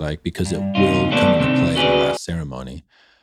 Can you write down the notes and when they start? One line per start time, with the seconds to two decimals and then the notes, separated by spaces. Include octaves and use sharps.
0.45 G2
0.75 D#2 C3 C#4 D#4 F4
1.11 G3 A3 B3 A4 B4 D5
1.39 C3 D#3 A3 C4 D4
1.76 C#4 F#4 G#4 A4 B4 D5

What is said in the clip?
like, because it will come into play in the last ceremony.